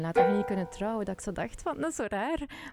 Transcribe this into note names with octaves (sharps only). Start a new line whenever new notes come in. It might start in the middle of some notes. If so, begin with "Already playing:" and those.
A#4 B4 F#5 G5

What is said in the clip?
Later ga je niet kunnen trouwen. Dat ik zo dacht van, dat is zo raar.